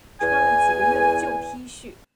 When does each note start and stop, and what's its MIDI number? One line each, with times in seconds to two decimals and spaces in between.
0.21 1.52 40
0.21 1.52 80